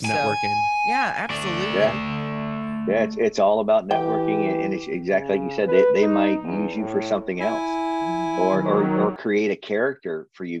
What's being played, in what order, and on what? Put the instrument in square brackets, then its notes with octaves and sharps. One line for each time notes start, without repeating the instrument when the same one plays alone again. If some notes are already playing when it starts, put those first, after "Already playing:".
[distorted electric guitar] G#5
[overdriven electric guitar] A3 D5
[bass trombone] E3 [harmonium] G4 [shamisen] G5
[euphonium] C#3
B4
D#4
E2
A2
[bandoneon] E4 G#5
[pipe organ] D#3 F#3